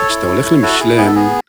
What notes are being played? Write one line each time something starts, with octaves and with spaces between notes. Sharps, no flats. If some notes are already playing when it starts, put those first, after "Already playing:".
Already playing: A4 C#5
E4
E4
E4
E4 F#4 A4
E4 G#4
B3 G#4
A4
B3 G#4